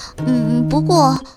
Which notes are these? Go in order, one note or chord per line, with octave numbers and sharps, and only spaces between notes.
D#3